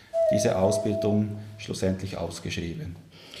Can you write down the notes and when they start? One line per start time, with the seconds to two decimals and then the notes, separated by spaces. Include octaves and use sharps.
0.14 E5
0.26 D#5
0.60 E5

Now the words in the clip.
diese Ausbildung schlussendlich ausgeschrieben.